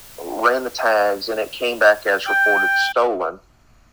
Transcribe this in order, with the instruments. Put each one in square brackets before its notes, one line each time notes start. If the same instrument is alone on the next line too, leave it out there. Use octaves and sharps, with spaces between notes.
[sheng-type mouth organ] G5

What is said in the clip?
ran the tags, and it came back as reported stolen.